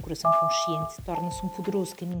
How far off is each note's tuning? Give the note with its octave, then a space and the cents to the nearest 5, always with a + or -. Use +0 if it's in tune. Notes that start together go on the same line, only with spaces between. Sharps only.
E5 +10 G#5 +0 D6 +15
C5 +0 A5 +0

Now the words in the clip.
coração consciente, torna-se um poderoso caminho